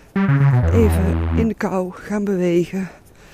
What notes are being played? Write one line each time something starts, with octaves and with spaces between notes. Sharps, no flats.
G3
C#3
C#3
B2
E2
F#2
E2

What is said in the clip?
Even in de kou gaan bewegen.